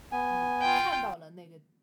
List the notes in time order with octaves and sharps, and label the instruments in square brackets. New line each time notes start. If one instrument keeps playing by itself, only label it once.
[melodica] B3 G#5
[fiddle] F4 G5